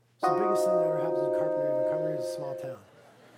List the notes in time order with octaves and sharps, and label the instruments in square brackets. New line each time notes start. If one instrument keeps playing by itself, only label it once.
[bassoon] D#4 [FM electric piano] F4 F#4 D#5 [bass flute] C5